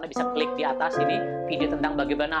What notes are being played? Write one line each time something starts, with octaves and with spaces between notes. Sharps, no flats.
B3 D#6
C5
C#3 F4 A4 D5 F5 G#6
D4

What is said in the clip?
anda bisa klik di atas ini video tentang bagaimana